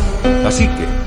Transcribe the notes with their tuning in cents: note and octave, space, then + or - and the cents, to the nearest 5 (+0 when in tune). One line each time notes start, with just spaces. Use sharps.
B3 +40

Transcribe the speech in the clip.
Así que,